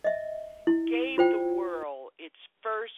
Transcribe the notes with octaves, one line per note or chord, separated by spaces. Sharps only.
D#5 E5
E4
F4 C5 G5